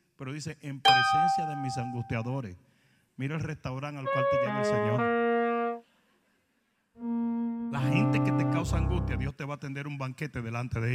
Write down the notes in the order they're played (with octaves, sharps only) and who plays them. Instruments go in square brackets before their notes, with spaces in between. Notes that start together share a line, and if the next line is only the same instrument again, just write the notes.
[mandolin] G5 D#6
[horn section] C#5
G#3
A#3
[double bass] A#3
C3 D4
C2 G2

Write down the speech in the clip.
Pero dice, en presencia de mis angustiadores. Mira el restaurante al cual te lleva el Señor. La gente que te causa angustia, Dios te va a tender un banquete delante de